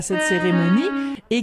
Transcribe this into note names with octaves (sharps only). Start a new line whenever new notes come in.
D#4
C#4